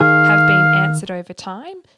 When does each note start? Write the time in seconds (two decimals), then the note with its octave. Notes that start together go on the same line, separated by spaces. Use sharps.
0.01 D#3 G#4 F5